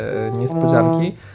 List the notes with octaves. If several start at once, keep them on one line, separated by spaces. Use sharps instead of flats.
G4
E3